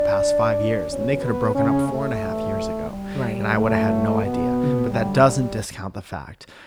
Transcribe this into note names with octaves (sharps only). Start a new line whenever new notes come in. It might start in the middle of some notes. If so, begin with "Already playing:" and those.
Already playing: D4 D5
E2 B2 F#3 C#4 C#5
B3 B4
C#3 C#4
A2 A3
G2 E3
G3
E2 A2 C#3 F#3 A3
B2 B3
F#2 D3 F#3 G3
G3